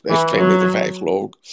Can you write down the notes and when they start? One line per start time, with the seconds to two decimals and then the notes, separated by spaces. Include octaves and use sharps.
0.10 E3
0.37 F#3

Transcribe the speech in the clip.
Hij is 2,5 meter vijf, geloof ik.